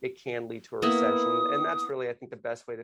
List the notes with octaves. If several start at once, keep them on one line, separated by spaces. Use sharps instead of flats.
A#3 B3 E4 D#6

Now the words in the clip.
It can lead to a recession, and that's really, I think, the best way to